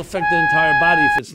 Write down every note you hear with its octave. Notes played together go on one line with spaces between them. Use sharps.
G5
G#5